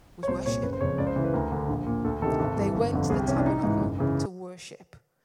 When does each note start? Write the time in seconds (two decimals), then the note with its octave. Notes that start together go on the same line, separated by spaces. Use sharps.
0.23 C#5
0.28 C2 C5
0.45 A#2 C#5
0.63 F#1 B4
0.73 C5
0.80 F2 C#3 C#5
0.98 C#2 D5
1.07 C5
1.16 C#3 E3
1.24 B4
1.34 D2 A#4
1.52 D3
1.68 A#1
1.86 A#2
2.04 D2 A4
2.22 C3 D#3 A4
2.40 G#1
2.57 G2 E3
2.75 G1
2.93 F2 D3
3.10 C2 G#4
3.19 G4
3.27 C3 E3 C#4
3.37 D4
3.45 A1 D#4
3.63 G#2 E3
3.80 F#1
3.98 C#3 E3